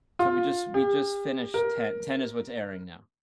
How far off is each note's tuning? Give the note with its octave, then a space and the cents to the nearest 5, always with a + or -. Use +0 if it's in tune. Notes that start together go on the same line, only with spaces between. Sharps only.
F4 +15
G4 +40
A#4 +15